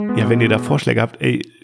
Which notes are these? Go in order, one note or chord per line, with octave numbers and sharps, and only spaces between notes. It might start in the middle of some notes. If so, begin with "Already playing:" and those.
Already playing: G#3
B3
B2